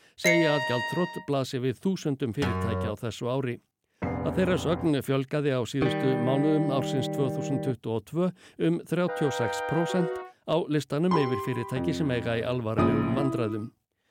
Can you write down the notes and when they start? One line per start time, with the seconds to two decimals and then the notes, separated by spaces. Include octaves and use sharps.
0.24 D#5 A#5 C7 C#7
2.42 F#2
4.02 F1 A#1 B3 C7
5.82 D#3 G3
9.08 D#4 B4 F5 G5 A#5
9.89 F#4
11.11 G4 B5 C6
11.76 F2
12.78 A#1 A#2 C#3 G#4 D#6
13.17 E4